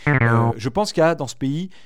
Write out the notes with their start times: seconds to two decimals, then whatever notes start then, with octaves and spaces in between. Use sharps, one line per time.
0.07 D3
0.14 C3
0.21 A#2